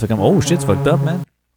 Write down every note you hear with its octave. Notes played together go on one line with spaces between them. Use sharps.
D3
C#3